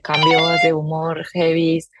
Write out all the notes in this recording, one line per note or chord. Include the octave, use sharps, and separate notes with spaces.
G5
B5
F#5
F5